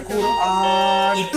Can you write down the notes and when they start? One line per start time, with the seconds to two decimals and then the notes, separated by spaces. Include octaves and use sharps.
0.21 A#5
0.63 C#5 A5 G6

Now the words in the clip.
Quran. itu